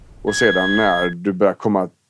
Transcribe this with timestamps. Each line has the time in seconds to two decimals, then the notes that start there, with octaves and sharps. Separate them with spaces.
0.31 G#6